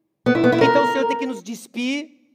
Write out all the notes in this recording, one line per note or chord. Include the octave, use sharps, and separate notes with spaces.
B3
E4
B3
E4
A#4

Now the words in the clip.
Então o Senhor tem que nos despir